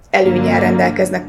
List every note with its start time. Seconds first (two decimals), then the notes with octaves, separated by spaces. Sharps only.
0.23 G2 D3 A#3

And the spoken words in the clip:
előnyel rendelkeznek